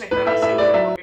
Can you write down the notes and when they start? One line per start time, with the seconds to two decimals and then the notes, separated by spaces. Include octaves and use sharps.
0.11 A2 B4
0.27 A3 E5
0.42 A2 E5
0.58 A2 D5
0.74 F#3 E5